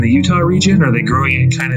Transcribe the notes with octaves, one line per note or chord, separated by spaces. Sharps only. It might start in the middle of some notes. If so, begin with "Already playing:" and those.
Already playing: F#2
F#3
C#3
D3
F#3
D3 E3
F#2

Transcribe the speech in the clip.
the Utah region? Are they growing it kind